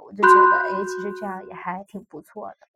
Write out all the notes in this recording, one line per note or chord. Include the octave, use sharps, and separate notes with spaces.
F#4 B5 C6 F#6 G6